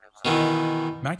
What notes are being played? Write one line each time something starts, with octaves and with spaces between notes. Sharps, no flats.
B2 D#3 E3